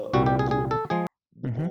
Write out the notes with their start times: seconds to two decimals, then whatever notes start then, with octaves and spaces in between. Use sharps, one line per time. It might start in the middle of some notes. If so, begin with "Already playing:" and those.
0.13 C2 A#2 G3 F#4
0.26 G4
0.39 G#4
0.51 G#4
0.71 A4
0.90 F3 G#3 G#4